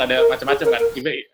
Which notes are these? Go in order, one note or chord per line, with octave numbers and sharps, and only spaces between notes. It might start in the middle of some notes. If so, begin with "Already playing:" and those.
A#4
G#4
A#4
A#4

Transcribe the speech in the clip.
ada macam-macam kan. Even